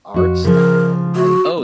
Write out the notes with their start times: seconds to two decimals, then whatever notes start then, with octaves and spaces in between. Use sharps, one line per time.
0.14 F2 F#4
0.44 C#3 F3 A#4
1.16 F#4